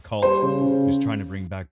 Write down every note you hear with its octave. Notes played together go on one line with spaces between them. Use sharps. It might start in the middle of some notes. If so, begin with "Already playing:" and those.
G3 C5
C#3
C#3